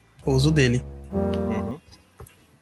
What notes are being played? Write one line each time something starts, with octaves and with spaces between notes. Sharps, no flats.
C#2
F2 G3 A#3